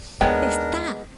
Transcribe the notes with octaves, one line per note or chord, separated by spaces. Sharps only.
D#2 D#3 G#3 B3 D4 A#4 C#5 G5